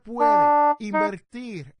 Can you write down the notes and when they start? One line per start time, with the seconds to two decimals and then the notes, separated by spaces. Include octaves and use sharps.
0.20 D4
0.93 D#4